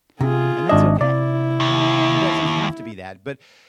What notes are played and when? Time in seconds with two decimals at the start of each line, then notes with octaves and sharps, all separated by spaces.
0.21 C3 F4 G#4
0.69 G#1 D4 D#5 E5
1.01 C3 E4 D5
1.60 D#2